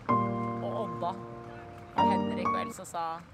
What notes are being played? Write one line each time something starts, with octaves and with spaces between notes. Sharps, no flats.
A#2 G3 A#3 C6
G2 G3 A#3 A#5
C#6